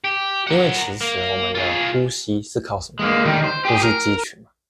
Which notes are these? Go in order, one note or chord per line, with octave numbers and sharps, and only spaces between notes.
G4
A#4 F#5
A#3
F4 G#4
G#3 A#3
D#3 G3
C5
G4 G#4
A#4